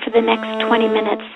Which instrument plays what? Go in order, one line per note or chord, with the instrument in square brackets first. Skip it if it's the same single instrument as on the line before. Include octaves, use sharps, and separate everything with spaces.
[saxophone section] A3